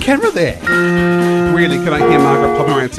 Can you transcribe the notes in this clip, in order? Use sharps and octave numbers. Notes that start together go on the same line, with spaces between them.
F3 F6 A#6
A#3 F4 G#4 F#5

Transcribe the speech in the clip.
camera there? Really, can I hear Margaret Pomeranz